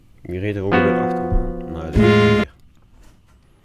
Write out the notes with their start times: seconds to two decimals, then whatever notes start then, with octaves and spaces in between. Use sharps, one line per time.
0.72 F3 B3 F#4
1.96 A2 G#3 F4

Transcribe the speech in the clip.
die reed er ook alweer achter hem aan. Maar dat weet ik niet meer.